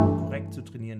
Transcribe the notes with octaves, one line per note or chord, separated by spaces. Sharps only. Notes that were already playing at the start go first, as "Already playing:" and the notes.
Already playing: G2 E3 A3